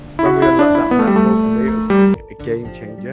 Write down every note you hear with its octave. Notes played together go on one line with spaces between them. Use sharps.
E4
F#4
E4
D4
E4
B3
A3
G3
A3
G3